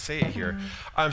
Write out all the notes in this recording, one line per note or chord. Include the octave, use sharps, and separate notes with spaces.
D#3
C4
A#3
G3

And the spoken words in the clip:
say it here, I'm